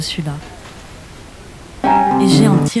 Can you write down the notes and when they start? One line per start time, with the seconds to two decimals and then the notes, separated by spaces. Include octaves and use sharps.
1.84 G2 G3 C#4 G5 G#5 A#5
2.07 C3 G3
2.31 D3
2.52 G#2 B2